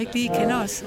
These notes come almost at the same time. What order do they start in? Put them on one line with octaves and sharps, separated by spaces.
F3 D#3 C3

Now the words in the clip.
ikke lige kender os.